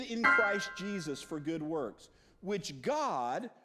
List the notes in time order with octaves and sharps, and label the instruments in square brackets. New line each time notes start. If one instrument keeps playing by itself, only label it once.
[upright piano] C6 E6 F6 G6 B6 C7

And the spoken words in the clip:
in Christ Jesus for good works, which God